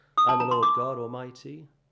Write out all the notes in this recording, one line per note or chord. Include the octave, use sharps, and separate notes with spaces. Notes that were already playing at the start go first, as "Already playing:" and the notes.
D#6
A5
A#5
C6
D6